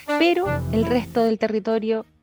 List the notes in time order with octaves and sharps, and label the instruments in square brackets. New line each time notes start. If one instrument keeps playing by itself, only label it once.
[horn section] D4
[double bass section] F1 F2 C3 E3 [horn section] D4
[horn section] E4